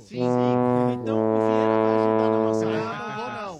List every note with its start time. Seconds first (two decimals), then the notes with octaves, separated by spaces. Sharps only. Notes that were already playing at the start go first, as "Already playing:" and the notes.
0.16 B2
1.03 A2